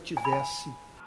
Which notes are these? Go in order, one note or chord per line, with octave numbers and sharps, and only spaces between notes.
G#5
B5
G#5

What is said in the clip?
tivesse